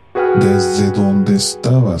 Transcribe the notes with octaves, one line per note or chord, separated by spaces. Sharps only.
F#4 G#4 B4 F#5 G5 F6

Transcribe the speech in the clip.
desde donde estaba